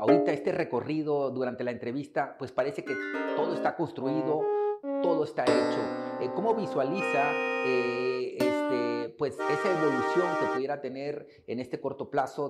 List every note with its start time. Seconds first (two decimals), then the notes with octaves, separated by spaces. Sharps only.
0.08 D4 G#4 D5 E5 F5
2.86 D4 G4 F#6 C7
3.00 F6 A6 B6
3.13 C#4 A4 A#4 D#5 A#5 F6
3.28 G4 C5 D5
3.41 A3
3.53 C#4 D#5
4.01 C3
4.38 G#4
4.84 C#4
5.47 B2 C4 D4 A4
6.96 A#4 D#6
8.40 D4
9.39 D#4 G4 A#4 D#5